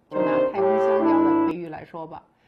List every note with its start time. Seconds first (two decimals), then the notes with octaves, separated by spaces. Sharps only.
0.12 C3 D#3 D4 D#4 C5
0.55 A2 G4
0.99 G#1 D4 E4